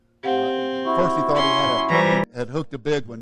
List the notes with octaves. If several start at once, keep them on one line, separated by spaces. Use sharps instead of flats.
C4 G4 F5 F#5
E4 F#4
C#4 C6
E3 G3 F4 C5 A#5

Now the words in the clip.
uh, first he thought he had a had, had hooked a big one.